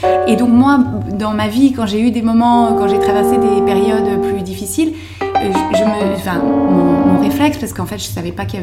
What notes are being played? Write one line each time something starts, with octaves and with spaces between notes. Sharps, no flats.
F#4 C#5 D5 F#5
A#3 G4
G4
G5
D#4
E5
G#3
G3
F2 D3 A#3 C#4 D4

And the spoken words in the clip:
Et donc moi, dans ma vie, quand j'ai eu des moments, quand j'ai traversé des périodes plus difficiles, euh, je, me, enfin, mon, mon réflexe, parce qu'en fait, je savais pas qu'il y